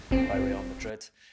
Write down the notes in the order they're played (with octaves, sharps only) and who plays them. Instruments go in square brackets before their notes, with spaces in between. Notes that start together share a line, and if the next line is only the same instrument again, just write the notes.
[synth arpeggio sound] G1 C4